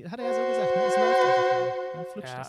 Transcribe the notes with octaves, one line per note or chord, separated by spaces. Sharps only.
F#4 C5